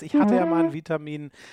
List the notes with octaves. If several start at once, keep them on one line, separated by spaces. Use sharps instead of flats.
D4
G#3
B3
E4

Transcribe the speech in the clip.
Ich hatte ja mal einen Vitamin